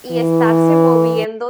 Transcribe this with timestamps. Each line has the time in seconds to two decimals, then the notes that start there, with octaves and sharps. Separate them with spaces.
0.12 E3